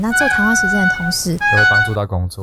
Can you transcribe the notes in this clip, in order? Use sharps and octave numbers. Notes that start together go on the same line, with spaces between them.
F#5
G#5
F#5
G#5
F#5
F#5